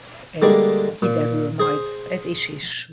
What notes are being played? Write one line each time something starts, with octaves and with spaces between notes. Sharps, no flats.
D3 G3 G#3 A#3 D4
A#2
G#4 C5